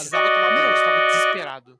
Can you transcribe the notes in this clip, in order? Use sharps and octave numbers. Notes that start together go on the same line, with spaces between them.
F#4 D5 D#5 C#6